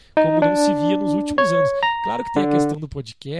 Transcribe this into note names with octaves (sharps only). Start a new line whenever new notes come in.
D#4
D4
C#5
A#5
D3